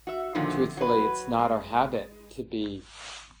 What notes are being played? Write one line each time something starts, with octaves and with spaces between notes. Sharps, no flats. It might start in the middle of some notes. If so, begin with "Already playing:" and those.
F#4 E5
A#2 D3 D#3 F3 F#3
F#3 B4
G#3